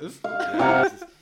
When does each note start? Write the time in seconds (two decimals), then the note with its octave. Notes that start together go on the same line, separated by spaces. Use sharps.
0.24 F5
0.59 C3 F5 F#5 A#5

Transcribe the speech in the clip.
ist? Ja, das ist,